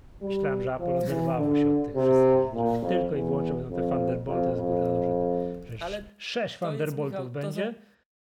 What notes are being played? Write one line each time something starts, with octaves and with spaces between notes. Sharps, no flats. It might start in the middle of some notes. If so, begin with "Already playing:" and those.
G3
F3
E3
D3
C3
A#2
F2
E2
F2
F2
F2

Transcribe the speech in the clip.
Myślałem, że Apple oderwało się od tych wszystkich, że tylko i wyłącznie będą te Thunderbolty z góry na dół, że, że ale sześć Thunderboltów jest, Michał, będzie, są,